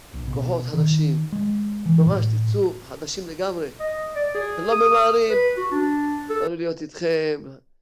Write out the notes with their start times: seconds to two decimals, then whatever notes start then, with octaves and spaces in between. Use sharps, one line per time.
0.14 A#1
0.27 B2
0.73 D#3
1.32 G#3
1.86 E3
2.06 A2
3.80 D#5
4.16 D5
4.34 G#4
4.72 D#6
5.30 B4
5.57 F#4
5.71 D4
6.30 A4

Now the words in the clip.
כוחות חדשים, ממש תצאו חדשים לגמרי. לא ממהרים, באנו להיות איתכם,